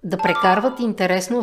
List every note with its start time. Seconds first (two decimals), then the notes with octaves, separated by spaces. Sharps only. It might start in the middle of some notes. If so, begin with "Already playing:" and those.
0.19 A5
0.27 F6
0.35 D6
0.43 B5